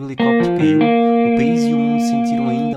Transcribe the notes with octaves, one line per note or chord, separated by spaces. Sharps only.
A#3
F3
D#3
A#3